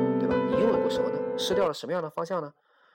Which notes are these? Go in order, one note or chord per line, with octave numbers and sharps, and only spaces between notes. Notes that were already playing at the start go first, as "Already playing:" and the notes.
Already playing: C3 G3 B3 A4
B4
C5
A4
B4
B4